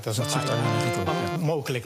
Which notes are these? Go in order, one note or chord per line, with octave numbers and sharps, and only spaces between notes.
D3 D5
E5
D5
F3 C5
F3 G4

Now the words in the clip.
dat is dat een eigenlijk ook, maar ja. mogelijk